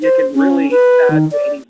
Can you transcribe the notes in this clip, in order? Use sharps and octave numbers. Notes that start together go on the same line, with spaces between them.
C5
C#4
B4
D#3
D5